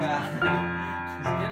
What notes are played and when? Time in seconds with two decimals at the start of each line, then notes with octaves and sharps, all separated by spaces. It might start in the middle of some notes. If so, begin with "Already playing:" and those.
Already playing: G2 D3 F3
0.41 F2 F3 F6
1.24 F2 C3 F3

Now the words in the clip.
Saraswati. Dia,